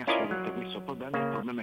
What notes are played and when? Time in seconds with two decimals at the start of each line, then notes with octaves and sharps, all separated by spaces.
0.07 C#4 E4 F4 A#4 D5 D#5
0.31 F#3
1.14 C#3 A#3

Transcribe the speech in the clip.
assolutamente questo il problema, il problema